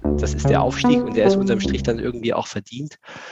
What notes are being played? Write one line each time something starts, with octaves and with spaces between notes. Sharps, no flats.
D2
C#3
B3
G3
C#2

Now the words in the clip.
das ist der Aufstieg und der ist unterm Strich dann irgendwie auch verdient.